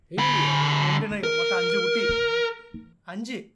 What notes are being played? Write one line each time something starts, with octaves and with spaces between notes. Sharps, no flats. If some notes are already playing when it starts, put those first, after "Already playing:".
D3 B5
A#4